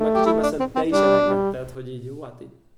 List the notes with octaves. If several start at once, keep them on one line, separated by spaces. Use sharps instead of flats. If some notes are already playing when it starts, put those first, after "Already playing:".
Already playing: A3
G4
E4
D4
C4
C4
G3 D4
G3